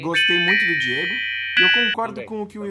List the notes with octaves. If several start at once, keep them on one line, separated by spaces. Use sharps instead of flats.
G6 A6 C#7 D#7 F#7
A#6 B6 D7
G7
F#6 G#6 B6 D7 E7 F#7